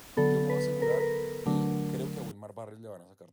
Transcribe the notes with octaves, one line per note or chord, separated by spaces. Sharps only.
D3 F#3 B3 A4
B4
A#4
B4
A#4
D3 F#3 A3 D4